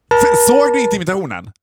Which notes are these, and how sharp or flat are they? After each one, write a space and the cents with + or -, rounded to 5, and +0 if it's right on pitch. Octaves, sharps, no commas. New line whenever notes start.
A#4 +40 A5 +0